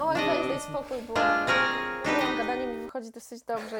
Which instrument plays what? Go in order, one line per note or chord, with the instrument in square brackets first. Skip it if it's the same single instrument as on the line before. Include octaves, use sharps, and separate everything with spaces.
[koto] D4 D5 D#5
G#3 D4 F4
C4 G#4 A#4 C#5 F5
D4 D#4 G4 B4
D#5